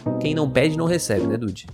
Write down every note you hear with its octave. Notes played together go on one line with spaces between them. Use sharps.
B2 G3 C4 D#4
F3 A#3 C#4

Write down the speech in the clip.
quem não pede não recebe, né, Dude?